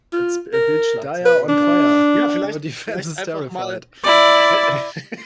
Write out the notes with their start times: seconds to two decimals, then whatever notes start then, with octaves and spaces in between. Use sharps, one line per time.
0.13 F4
0.54 A#4
1.25 B4
1.49 D4
4.04 E4 D5